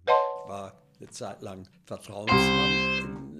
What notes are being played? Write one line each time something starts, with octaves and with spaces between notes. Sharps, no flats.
B4 C#5 D#5 F#5 A5 C6
C2 C5 C6